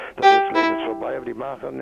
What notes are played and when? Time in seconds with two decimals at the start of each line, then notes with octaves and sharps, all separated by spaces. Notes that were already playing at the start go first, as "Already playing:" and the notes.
0.23 G4
0.55 E4